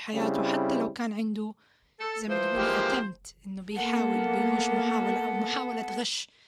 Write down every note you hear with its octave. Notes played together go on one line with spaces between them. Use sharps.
C#3 G3 C4 E4
A4
E3 F3 C5
G#3 A#3 G4
A#3 B3 A4 F#5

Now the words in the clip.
حياته حتى لو كان عنده زي ما تقولي اتمت إنه بيحاول بيغش محاولة أو محاولة غش